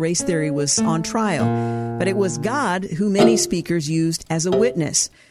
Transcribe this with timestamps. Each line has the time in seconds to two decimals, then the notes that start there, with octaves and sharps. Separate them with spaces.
0.20 C#4
0.77 A3
1.39 A#2
3.19 D#2 D3 A#3 D#4 F4 F5
4.53 C3